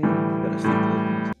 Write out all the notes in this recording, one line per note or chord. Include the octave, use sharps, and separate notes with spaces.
A2 E3 G3
A2 E3 G3